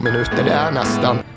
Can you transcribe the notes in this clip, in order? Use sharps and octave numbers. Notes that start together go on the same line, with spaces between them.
A1 G#6
A2 G#3 B3
A1
A2 G#3 B3